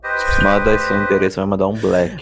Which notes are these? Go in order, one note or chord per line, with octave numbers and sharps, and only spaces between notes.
G4 B4 C5 D#5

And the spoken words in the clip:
Manda, aí seu endereço, vai mandar um black.